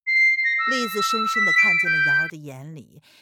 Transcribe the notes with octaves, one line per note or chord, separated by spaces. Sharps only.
C7
A#6
E6
B6
D7
G6